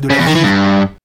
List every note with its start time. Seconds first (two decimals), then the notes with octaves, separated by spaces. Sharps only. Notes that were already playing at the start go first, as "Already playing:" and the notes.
0.10 C#3
0.18 E2
0.27 D#3
0.35 E3
0.44 G2